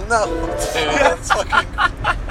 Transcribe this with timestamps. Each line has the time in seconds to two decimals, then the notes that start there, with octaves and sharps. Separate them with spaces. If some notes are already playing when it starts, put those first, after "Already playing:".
0.24 E4 B4 F5
0.46 A4 C5 D5 F5
0.59 C5 D#5 F#5
0.74 A4 F#5 A5 D#6
0.87 C#4 D#4 A4 D5 F#5 A#5
0.99 C5 A5 G#6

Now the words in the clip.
No, dude, that's fucking.